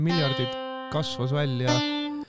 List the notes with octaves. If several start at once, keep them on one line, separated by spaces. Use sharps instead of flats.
C4
D4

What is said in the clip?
miljardid kasvas välja